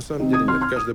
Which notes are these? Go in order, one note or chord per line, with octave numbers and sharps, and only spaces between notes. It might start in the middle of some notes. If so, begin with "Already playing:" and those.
C3 D#3 C4 D#4
D#6 G#6
C6 F6
C6 F6
D#6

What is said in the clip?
самом деле нет. Каждый